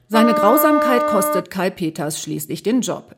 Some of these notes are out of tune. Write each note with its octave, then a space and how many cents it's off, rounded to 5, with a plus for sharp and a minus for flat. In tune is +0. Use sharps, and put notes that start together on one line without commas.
D4 +40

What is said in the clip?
Seine Grausamkeit kostet Kai Peters schließlich den Job.